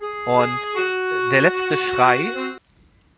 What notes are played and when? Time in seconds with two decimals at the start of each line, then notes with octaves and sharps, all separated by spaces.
0.01 G#4
0.38 G#4
0.75 F#4
2.21 F#4
2.34 C4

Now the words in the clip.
Und äh, der letzte Schrei